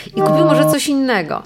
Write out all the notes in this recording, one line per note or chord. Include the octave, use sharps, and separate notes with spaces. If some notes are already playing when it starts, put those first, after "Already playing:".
D#3 G4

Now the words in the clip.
i kupił może coś innego.